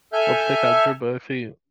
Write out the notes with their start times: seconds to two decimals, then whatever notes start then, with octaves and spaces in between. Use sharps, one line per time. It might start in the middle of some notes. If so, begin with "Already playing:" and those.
0.13 A4 E5 G#5 F6 G6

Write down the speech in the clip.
obcecado por Buffy